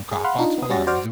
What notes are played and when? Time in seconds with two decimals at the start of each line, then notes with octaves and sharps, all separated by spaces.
0.11 G#4
0.24 F5 F#5 B5 C6 F6
0.38 D4 D#4 F4
0.58 B3 D#6
0.70 G3 C#4 F#4 A6 A#6
0.87 F#4 C5 D5 D6 F6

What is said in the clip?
o carrapato, você fala, ah, mas eu